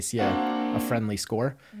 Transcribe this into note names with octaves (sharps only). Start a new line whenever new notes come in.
A#3 C4 D4 F#4 F5 F#5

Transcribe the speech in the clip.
see a a friendly score.